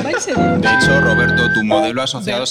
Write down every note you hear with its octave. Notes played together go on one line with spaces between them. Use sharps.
A1 F#2 B3 F5
G5 B5 G6 E7
E1
E4 D#5 G5